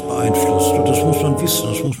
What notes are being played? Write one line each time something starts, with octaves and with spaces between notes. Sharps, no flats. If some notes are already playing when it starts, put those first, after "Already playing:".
Already playing: F#2 D3
F#3
G#3
G#2 E3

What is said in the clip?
beeinflusst. Und das muss man wissen, das muss